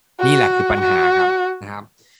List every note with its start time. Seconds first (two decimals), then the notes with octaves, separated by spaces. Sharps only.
0.20 F#4
0.80 F#4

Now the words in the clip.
นี่แหละคือปัญหาครับนะครับ